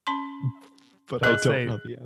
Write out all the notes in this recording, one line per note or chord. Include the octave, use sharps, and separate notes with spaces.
C#4 A5 C6
G#4 D#5 F#6